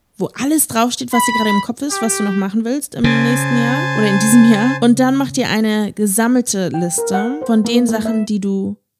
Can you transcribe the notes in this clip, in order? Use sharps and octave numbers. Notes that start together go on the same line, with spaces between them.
B5
G4
C#3 C5 G#5 A5
G5
A#4
F#5
C5
A#3
A3
E5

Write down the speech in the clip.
wo alles draufsteht, was dir gerade im Kopf ist, was du noch machen willst im nächsten Jahr oder in diesem Jahr. Und dann mach dir eine gesammelte Liste von den Sachen, die du